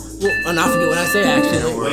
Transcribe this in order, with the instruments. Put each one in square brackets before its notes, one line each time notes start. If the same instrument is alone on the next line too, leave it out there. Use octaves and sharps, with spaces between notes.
[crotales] A6 E7
[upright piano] C4 [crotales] D6
[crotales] A6 E7
[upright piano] C4
D4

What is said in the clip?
well, oh, no, I forget what I say actually. In a world.